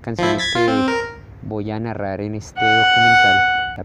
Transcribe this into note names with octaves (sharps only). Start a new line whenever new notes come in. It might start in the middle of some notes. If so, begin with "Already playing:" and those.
F3 E4
G#6 A6 B6
F4
C4
A#4
F#5